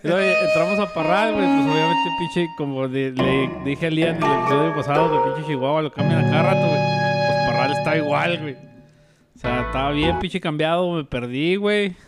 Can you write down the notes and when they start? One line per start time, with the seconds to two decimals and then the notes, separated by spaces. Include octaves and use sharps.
0.17 D#5
0.97 D#4
1.32 C#4
1.67 A#5
3.19 D#2 F#3 C6
4.02 A#1
4.22 A3 G4 E5 A5 D6
4.47 G#4 D5
4.95 G4 A#4 C5 A#5
5.99 A#2 D3 F#3 D5 G#5
9.44 A1 A3 B4
10.02 E2 F#4 G#5 B5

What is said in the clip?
Entramos a Parral, güey. Pues obviamente, pinche, como de- le dije a Lía en el episodio pasado, que pinche Chihuahua lo cambian a cada rato, güey. Pues Parral está igual, güey. O sea, estaba bien pinche cambiado, me perdí, güey.